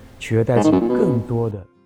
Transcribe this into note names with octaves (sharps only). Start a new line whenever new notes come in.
G#2
D#3
F#2
A#2
B2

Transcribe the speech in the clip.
取而代之有更多的